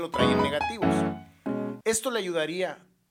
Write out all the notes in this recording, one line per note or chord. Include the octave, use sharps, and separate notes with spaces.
B5
F#2 C#3 G#3 B3 D#4 C#6
B5
G#5
F#2 E3 A3 C#4 F#5
B2 G#3 C#4